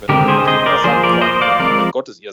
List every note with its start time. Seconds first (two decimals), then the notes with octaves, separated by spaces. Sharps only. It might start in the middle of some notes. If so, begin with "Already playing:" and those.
0.09 D3 G#3 C4 G4 A#4
0.28 G#4 C5
0.48 C5 D#5
0.66 A#4 D5
0.84 F3 A#3 G#4 C5
1.03 A#4 D5
1.21 C5 D#5
1.41 D5 F5
1.59 F3 G#3 C4 A#4 D5